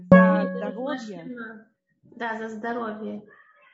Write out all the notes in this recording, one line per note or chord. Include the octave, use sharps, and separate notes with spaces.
F#3 C#5